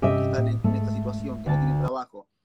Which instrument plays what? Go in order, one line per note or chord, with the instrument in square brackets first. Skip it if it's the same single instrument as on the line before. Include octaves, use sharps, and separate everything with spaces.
[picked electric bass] G2 C3 C#4 [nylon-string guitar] G4 D#5 E5 [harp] D6 D#6
[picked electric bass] A2
[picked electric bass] G#2 G#3 [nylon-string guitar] A3
[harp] D2 A5